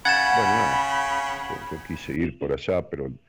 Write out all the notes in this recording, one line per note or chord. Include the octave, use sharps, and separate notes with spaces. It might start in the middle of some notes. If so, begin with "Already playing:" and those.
C#3 F#5 B5 G#6 A6 E7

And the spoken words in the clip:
bueno, nada, yo, yo quise ir por allá, pero